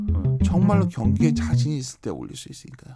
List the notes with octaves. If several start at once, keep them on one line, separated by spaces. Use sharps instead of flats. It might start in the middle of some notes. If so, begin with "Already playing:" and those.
Already playing: G#3
E2
C3
E2 G3
F#3
B2
F3
G#2 F3
F#2 G#3
D3 A#3
E2
B2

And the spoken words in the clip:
어. 정말로 경기에 자신이 있을 때 올릴 수 있으니까요.